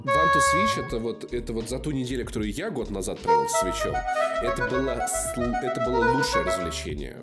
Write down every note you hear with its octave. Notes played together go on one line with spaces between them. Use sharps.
C#5
A#4
E5
D#5
F#5
F#5
D#5
E5
E5
C#5
B4
C#5
E5
F#5
E5
E5
D#5
F#5
E5
E5
A#4
B4
A#4
B4
C#5
E5